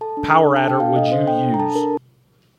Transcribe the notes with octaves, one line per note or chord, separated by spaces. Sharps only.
A4 A5
D4
A4
D4
A5
A4 G5
D4 F5
A4 D#5
D4 C5
A4 G5
D4
A#5
A4 A5
D4 A#4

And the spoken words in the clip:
power adder would you use?